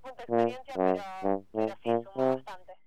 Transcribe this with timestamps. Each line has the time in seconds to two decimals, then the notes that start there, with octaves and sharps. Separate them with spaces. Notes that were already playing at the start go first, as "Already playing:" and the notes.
0.31 A#2
0.77 F#2
1.24 G2
1.55 A2
1.86 A#2
2.18 C3